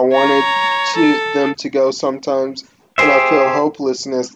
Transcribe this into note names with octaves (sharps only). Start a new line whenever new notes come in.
C#5 A#5
A4
G4 G#4 C5 E5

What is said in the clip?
wanted to them to go sometimes, and I feel hopelessness